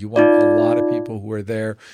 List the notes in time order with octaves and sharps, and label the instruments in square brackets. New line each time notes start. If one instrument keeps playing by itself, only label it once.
[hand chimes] D#4 F4 D5